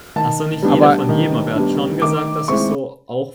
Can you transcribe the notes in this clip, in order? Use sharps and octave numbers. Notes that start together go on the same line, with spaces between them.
D#3 A5
G3 B3 D4
D#3
G3 B3 D4
D#3 D6
G#3 C4 E4 C#6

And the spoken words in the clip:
Achso, nicht Aber- jeder von jedem, aber er hat schon gesagt, dass es so auch